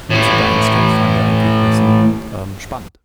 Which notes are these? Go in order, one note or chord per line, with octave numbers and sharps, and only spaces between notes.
A2 E3